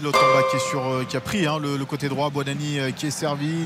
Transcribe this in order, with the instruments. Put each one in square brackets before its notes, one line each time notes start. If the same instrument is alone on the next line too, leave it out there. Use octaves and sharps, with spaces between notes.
[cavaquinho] C5 D6